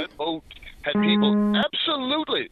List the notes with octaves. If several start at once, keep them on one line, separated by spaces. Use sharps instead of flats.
G#3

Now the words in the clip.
That boat had people absolutely.